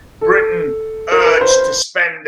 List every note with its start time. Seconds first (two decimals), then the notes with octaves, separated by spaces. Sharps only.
0.21 A4
1.12 A#4
1.26 B4
1.41 C5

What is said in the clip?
Britain urged to spend